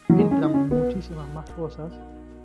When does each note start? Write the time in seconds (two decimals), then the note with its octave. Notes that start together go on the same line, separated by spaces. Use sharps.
0.10 F#3
0.19 G#3
0.31 C#4
0.43 D#4
0.54 C#4
0.71 B3